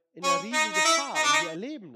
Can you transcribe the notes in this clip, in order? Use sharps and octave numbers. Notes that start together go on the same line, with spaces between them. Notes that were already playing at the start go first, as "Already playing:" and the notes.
C#4
D#4
D#4
E4
D#4
D4
D#4